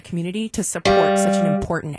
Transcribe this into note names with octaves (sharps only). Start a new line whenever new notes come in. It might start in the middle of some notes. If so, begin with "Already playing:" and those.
G3 G4 F5